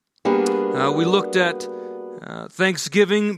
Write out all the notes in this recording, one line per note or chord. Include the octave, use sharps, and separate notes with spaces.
G3 A#3 B3 D4 F#4 G#4